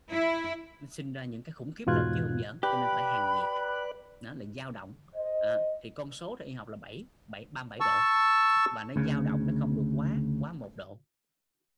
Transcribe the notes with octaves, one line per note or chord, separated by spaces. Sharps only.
E4
E2 G#2 B2 F4 F#6 G#6
G4 B4 D5 B5 F#6
C5 D#5
A5 C#6 E6
D2 C#3